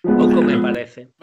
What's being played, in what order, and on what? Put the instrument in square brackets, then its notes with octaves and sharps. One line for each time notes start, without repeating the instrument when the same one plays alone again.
[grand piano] F3 G#3 B3